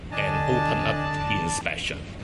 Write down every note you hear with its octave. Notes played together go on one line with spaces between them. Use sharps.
D3 D4 D5 D#5 G#5 A5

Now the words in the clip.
an open up inspection